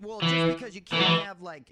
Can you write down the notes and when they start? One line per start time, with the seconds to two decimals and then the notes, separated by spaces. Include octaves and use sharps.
0.22 E3
0.93 E3
1.00 F#3
1.07 E3